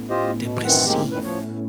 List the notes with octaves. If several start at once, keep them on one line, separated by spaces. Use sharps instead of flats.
F4 G4 C5 D#5
B2
F#2 D#3 E3 C4 F#5
D#3 G#3 A#3 C4 G4
F#2 A#2 D#3 B4
F3 C#5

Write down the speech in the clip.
depressiv,